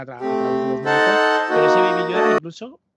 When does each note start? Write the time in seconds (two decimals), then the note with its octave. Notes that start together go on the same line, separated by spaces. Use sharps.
0.21 A3 C4 G4
0.85 D#4 A4 C5 F#5 A5
1.49 A#3 D#4 F#4
2.13 A3 D4 F#4 A4 D#5